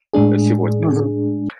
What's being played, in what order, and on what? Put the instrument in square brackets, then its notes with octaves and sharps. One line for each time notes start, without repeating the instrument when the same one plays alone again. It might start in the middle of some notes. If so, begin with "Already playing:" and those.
[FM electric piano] A2 G#3 D4 G#4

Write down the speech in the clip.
сегодня. Угу.